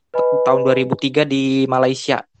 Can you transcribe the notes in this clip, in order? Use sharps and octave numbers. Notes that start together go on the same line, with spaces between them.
B4 D#5 G#5 B5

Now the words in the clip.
tahun 2003 di Malaysia.